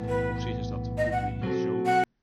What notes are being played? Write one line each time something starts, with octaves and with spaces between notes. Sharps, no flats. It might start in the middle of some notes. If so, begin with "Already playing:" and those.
Already playing: B1 A2 E3 B3
B4
D#5
F#5
B2 F#3 C4 F#4 A4
F#5